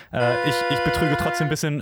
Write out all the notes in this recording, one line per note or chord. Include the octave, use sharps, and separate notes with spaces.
F4 B4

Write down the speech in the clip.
äh, ich, ich betrüge trotzdem ein bisschen